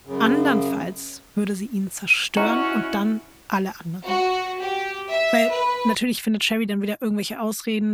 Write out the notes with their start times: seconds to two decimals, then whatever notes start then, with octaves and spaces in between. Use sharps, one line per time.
0.07 F#2 C#3
2.37 C#4 D#4 E4 F#4
4.06 F#4
4.60 G4
5.11 E5
5.51 B4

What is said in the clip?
Andernfalls würde sie ihn zerstören und dann alle anderen. Weil natürlich findet Sherry dann wieder irgendwelche Ausreden.